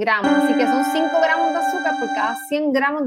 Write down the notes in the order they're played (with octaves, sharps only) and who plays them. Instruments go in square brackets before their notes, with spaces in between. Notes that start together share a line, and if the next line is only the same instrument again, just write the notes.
[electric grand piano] C#4 D4 [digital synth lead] G5